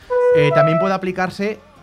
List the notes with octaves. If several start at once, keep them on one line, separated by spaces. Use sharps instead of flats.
B4
E5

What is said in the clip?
Eh, también puede aplicarse,